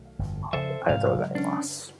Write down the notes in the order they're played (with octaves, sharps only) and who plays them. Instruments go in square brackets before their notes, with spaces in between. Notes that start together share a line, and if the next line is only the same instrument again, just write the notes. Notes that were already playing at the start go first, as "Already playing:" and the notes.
[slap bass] G1 F2
[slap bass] C#3 F3 [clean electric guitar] A4 C5 E5
[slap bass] G#2 C3 F3 [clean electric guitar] F5
[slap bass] C#3 F#3 G#3
[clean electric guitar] C#4 D4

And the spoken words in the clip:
はいありがとうございます。